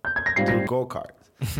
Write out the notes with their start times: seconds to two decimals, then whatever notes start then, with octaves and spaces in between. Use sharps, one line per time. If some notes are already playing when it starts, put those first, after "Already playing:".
0.05 G6
0.16 G#6
0.26 A#6
0.36 G#2 G3 C4 F4 C7
0.48 A#6